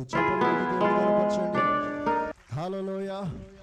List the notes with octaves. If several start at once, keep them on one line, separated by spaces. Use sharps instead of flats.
E4 F4 G#4
B3 E4
G#3 F4
D4 C#5 D5
D#4 A#4